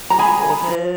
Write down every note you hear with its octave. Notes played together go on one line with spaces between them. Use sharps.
A#5
G#4 G#5 B5